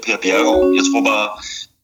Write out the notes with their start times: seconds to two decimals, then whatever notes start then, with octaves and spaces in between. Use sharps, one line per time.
0.25 A#4
0.34 D#4
0.43 C#5
0.53 F#4
0.62 C#4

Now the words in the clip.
Per Bjergård. Jeg tror bare,